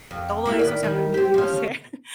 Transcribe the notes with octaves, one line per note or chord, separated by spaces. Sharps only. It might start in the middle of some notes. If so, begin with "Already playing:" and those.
F2
A#3 E4 F#4
D#3 B4 D5
D#3 G3
C4 G4
F3 C#4